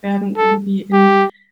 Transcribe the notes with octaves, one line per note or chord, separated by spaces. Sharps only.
A4
G4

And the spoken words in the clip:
werden irgendwie in